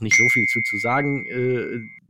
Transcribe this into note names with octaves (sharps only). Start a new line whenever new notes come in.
C7 C#7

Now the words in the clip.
nicht so viel zu, zu sagen, äh,